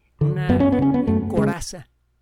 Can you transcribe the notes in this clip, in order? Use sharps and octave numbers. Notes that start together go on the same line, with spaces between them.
D3
F#2 B3
C#4
B3
C#3 C#4
B3
F#2 A3
C#3 G#3